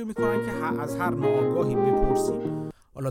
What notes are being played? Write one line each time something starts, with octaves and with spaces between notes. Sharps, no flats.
A#2 A#4
A#3
C#4
A#2
C#4
A#2
D#4 G#4
C4
G#3
G#3 G4
D#4
D#4
A#3
D#3